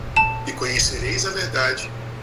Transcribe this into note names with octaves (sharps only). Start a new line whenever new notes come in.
A5 E7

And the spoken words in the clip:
e conhecereis a verdade,